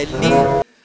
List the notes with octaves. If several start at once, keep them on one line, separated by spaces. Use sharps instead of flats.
C3
G2
E3
C#3